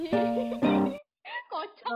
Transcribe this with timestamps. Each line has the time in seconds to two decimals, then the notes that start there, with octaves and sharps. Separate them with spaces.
0.13 A#3 D5
0.62 G3 A#3 C4 D4 C#5